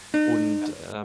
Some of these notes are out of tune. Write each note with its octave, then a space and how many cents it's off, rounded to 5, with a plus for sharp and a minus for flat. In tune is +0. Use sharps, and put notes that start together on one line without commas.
D#4 -40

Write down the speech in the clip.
und ja.